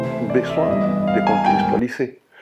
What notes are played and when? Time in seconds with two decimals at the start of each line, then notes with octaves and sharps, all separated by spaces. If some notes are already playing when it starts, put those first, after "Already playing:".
Already playing: C3 E3 A3 C5
0.30 D5
0.49 E5
0.56 D#5
0.63 D5
0.69 G2 E3 G3 B3 D#5
1.07 F5
1.27 G#5
1.46 G#2 D#3 G3 A#3 G5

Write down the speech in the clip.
besoin de contextualiser,